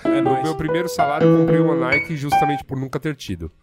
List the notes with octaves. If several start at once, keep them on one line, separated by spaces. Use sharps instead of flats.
E4
G4
B4
F5
E3
E3
C#7
G5